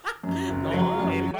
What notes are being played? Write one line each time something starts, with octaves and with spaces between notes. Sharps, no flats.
F#2
F#1
F#3
F#2